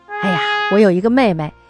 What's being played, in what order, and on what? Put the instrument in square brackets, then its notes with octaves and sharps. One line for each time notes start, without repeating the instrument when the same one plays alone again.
[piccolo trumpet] G#4